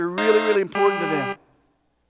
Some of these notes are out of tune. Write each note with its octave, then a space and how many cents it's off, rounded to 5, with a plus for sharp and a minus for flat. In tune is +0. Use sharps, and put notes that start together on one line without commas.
D#4 +0 C5 +25 F5 +0
G3 +0 G4 +35